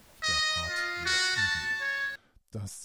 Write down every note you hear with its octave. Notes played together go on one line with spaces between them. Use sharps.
D#5
F4
F#4
A5
C#5